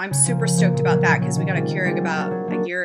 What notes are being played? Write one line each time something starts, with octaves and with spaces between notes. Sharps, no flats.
C#3
F3 A#3
C#3
F3 A#3
A#2
F#3 A#3 C#4
A#2
F#3 A#3 C#4
D#3
G3 C4 F4 G#4
D#3
G3 C4 F4 G#4
F#3
A#3 D4 F#4
F#3
A#3 D4 F#4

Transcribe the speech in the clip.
I'm super stoked about that because we got a Keurig about a year